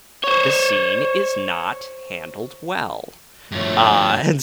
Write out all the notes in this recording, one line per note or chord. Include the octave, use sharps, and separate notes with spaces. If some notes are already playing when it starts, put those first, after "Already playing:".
C5 C#5
G2 F3 A3 C#5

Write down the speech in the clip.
the scene is not handled well uh and